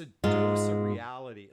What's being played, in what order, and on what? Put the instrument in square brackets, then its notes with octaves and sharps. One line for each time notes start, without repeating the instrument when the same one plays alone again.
[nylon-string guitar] G#2 G#3 F4